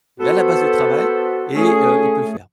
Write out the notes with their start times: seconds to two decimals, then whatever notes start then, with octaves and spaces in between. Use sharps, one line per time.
0.20 B3 F#4 A4 C5
1.56 A3 C#4 G#4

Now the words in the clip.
il a la base de travail et il peut le faire.